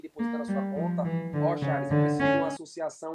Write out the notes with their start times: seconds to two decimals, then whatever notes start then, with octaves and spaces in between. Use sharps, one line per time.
0.19 A#3
0.48 G3
0.76 F3
1.05 E3
1.33 D3
1.62 C#3
1.91 D3
2.19 C#4